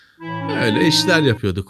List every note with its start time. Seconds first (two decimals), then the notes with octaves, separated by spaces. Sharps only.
0.20 A2 E3 E4
0.41 C#4
0.47 D4
0.73 A2 E3 D#4
1.01 D#4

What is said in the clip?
Öyle işler yapıyorduk.